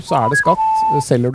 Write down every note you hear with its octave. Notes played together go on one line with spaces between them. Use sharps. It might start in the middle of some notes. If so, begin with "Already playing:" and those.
A#5
B5
G#6
B5
A5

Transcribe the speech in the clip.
så er det skatt. Selger